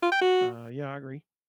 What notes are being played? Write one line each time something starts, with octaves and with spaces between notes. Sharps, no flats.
F4
G5
F#4